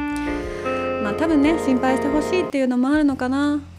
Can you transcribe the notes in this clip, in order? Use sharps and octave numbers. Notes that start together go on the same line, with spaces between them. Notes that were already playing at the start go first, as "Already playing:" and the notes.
Already playing: D4
D3 F3 G#3
C4
D3 F3 G#3
A#3
C3 F3 G#3 A#3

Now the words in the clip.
まあ多分ね心配してほしいっていうのもあるのかな。